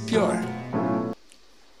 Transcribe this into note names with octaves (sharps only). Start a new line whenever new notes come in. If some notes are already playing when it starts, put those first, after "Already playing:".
Already playing: A2 A3
F#2 F3 G#3
B2 B3
A2 F#3 A3 C#4 F4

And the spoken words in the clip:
pior.